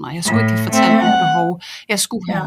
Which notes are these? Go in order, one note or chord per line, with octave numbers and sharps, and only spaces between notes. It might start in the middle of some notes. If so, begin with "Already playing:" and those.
A2
A3 C4 E5
F#5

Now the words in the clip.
mig, jeg skulle ikke have fortalt yeah. mit behov, jeg skulle have yeah.